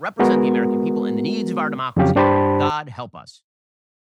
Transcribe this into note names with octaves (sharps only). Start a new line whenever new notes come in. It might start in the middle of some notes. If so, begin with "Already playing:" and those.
G#3 B3 F#4 A#4
F2 C#3 F#3 C#4 G4 F5
G2 D4 G4 C5 A5 B5